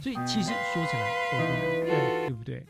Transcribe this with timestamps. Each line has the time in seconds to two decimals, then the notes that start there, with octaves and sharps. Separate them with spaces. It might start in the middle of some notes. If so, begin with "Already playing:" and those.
0.15 B2 G5 D#6
0.47 B4 F5 C6
1.38 E3 B3 D#4
1.85 F4 F#4 A4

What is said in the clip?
所以其实说起来都不难，对，对不对？